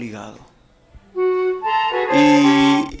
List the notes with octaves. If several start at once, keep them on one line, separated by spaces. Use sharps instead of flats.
F#4
A4 A5 A#5 C6
F#4 G#4 A4 B4
G#4 C5 C#5 A5
C#4 G4 A5 C6